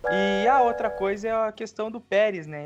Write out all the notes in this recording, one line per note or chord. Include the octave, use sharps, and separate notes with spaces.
B4 D5 F#5 G#5 F6 G#6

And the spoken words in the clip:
E a outra coisa é a questão do Pérez, né?